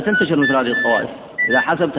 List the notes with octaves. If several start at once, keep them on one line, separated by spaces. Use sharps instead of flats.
F#6
A6
A6
B6
A6